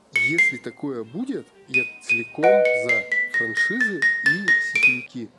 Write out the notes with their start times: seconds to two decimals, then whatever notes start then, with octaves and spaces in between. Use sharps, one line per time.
0.16 C#7
0.38 C7
1.74 D#7
2.09 D#7
2.43 B4 D#5 F#5 D7
2.65 C#7
2.89 C7
3.12 B6
3.34 A#6
3.57 A#6
3.81 A6
4.02 A#6
4.26 A6
4.48 A#6
4.76 D7
4.83 D#7